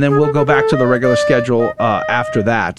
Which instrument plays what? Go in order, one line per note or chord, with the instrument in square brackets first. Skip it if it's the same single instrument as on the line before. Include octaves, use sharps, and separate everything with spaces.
[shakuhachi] G#4
A4
A4
A4
D#5
D5
D5
D#5
D#5